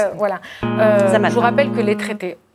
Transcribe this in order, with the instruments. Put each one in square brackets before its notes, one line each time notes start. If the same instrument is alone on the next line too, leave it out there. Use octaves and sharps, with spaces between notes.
[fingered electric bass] A#2 [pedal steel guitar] G#3